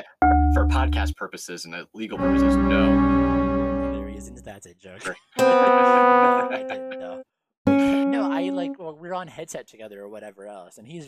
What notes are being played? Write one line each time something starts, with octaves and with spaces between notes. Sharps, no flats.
D2
B1 G3 C#4
B3 C4
C#4